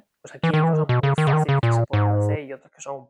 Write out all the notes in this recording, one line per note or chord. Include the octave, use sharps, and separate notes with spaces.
E3
D#3
E3
D#3
B2
C#3
D#3
C#3
D#3
C#3
A#2
G#2